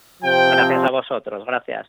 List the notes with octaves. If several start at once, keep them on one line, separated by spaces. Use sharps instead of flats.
C3 F3 C4 G5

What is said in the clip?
Gracias a vosotros, gracias.